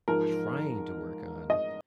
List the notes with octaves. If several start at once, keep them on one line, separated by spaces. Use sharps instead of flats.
G#2 F3 A#4
D#5